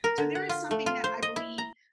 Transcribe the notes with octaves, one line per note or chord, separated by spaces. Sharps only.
A#4
D3
F#5
F4
A3
F4
C5
D#5
E4
A#5